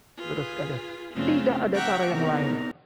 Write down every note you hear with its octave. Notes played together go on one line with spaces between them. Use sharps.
F4 G#4 B4
F#2 C#3 A3 C4 D4 F4
E5 F#5 G5 A#5 C#6 D6
E2 C3 D#4 A#4